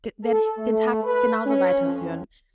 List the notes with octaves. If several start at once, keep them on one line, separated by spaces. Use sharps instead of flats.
A4
A3
B4
C#4
F2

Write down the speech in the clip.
werde ich den Tag genauso weiterführen.